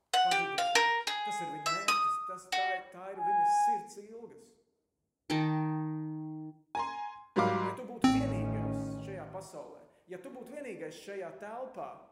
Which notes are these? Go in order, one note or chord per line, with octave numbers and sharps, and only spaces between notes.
F#5
G4
F5
A#4
G#4
E5
D#6
F#4
G#5
D#3 D#4 G5 A5
G#5 A#5 C6
G#2 F#3 G3 A#4 F5 D6
A1 D#3 C4 C#4